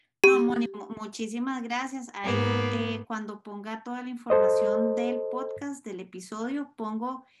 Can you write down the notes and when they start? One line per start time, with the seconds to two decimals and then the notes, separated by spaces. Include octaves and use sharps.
0.24 G4
2.22 G#2 A#3 B3
4.30 A4 C5 D#5